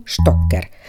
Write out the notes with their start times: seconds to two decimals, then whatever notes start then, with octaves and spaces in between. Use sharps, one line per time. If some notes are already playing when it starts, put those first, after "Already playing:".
0.19 E2